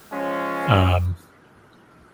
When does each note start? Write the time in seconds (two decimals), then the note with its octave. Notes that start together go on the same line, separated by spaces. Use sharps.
0.12 F3 G#3 C#4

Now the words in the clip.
Um,